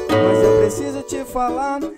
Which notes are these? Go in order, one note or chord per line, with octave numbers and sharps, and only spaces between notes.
A2 B3 D#4